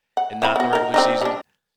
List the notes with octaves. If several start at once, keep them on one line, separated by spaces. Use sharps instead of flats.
F#5
E3 C4 B5
B3 F#4
D#4 A#4
C4 D4 D#4
G3 D4